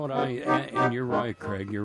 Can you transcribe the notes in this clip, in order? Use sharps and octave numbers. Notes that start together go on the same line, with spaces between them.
F2 D3 G3 B3
B2 F#3 B3 D#4 G4
B2 F#3 B3 D#4 G4
F#2 D#3 G#3
F#2 D#3 G#3